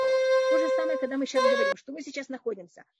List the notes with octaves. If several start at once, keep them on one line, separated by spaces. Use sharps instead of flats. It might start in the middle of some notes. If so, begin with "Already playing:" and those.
Already playing: C5
C5
C#5